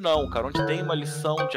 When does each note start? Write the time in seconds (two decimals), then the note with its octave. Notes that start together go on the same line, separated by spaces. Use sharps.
0.14 B1 F2 D#6
0.55 D3 D#3 E4 A4 C#5 F#6 G6
1.38 C5 G5 C#6 D#6